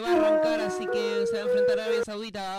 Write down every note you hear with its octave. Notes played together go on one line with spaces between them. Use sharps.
F4
D#4
F#4
B4
A#4
B4
A#4